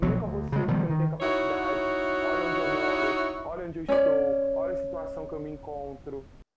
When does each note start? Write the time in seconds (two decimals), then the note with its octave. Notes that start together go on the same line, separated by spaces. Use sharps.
0.02 A#1 B2 F3 F#3
0.25 D2
0.52 C#3 G#3
0.68 B2 D#3 F3 G3
0.90 D#3
1.21 D#4 E4 F#4 C#5
3.89 C#4 D5